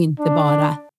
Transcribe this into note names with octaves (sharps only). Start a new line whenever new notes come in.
D4